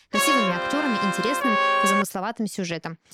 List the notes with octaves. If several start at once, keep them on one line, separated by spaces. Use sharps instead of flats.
G3 C4 F4 C#5
C5
G#3 C4 G4 C#5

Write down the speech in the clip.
красивыми актерами, интересным, замысловатым сюжетом.